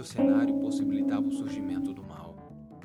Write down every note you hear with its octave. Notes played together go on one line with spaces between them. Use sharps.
C4 C#4 D#4